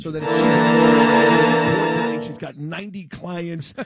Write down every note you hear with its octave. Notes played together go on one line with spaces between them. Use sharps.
D3 E3 A#3 A5 A#5